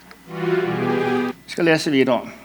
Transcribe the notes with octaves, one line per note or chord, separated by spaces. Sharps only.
E3 G3 F4 F#4
B2 G4 G#4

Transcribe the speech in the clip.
Vi skal lese videre.